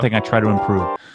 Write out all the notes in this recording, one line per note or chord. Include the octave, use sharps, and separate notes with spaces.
F#3 E4 B4 A#5
G3 D4
F5 A5
A#4 C5 D5 A5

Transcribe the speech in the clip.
thing I try to improve.